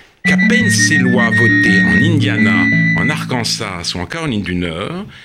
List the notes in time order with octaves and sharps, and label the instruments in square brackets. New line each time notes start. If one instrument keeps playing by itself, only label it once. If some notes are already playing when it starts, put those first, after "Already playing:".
[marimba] F#3 [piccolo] B6
[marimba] A3 [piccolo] B6
[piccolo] B6
[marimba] A2 [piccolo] A#6
[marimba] D4 [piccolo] A#6
[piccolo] A#6
[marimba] F#3
[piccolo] A6
[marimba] A3 [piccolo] A#6
[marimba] A2 [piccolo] A#6
[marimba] D4
F#3
A3
A2
D4
[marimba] A3 [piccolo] B6
[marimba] C#4
E3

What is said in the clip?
qu'à peine ces lois votées en Indiana, en Arkansas ou en Caroline du Nord,